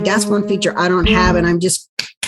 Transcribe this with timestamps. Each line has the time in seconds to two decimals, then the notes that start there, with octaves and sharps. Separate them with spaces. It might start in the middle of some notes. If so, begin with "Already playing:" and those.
Already playing: G#3
1.03 G#3 A3
1.25 E3